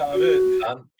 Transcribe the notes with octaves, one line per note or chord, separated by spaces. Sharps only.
F#4